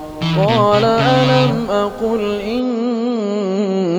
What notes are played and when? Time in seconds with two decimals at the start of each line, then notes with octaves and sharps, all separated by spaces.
0.22 E3
0.47 B2
0.72 C3
0.98 C#3